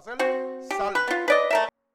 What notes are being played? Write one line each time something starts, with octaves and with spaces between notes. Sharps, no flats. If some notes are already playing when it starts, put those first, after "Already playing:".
C4 F#4
G4
B4
B3 F4
B4 D5 D#5
A3 A#4 E5